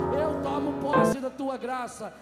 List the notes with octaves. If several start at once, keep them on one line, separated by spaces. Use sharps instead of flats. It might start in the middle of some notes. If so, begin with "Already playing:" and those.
Already playing: F#1 E2 C#3 F#3
E3 A3 C5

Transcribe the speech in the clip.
Eu tomo posse da Tua graça.